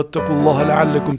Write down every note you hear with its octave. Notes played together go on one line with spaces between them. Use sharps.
F#2 B4 D5
F#3 A3
F#2 D5 F#5
F#3 A3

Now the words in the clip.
ettekullaha leallekum